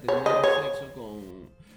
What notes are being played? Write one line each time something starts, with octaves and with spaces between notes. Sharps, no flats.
C#5
D#5
C#5